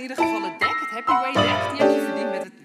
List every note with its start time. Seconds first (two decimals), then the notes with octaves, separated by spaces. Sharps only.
0.18 E4 A5 D7
0.61 E6 A#6 C7
1.07 F#5 B5 C6 E6
1.35 A#1 G2 D5 D#6 F#7
1.79 A3 C#4 D4 G4